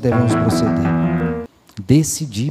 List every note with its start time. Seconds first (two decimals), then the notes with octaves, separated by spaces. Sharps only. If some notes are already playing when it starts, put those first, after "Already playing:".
0.12 A2
0.29 E2 E4
0.48 E2 E4
0.66 E2
0.85 E2
1.03 F3
1.21 A#3